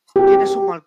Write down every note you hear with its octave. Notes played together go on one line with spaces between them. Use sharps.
G4